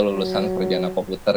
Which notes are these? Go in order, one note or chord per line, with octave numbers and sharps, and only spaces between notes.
F#3